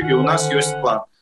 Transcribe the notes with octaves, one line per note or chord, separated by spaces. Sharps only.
D3 D#3 C#4 F#5
C5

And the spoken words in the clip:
і у нас ёсць план